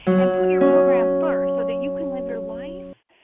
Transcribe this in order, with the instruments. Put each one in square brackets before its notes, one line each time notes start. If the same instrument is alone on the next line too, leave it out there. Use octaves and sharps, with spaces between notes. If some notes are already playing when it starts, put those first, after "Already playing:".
[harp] F#3
C#4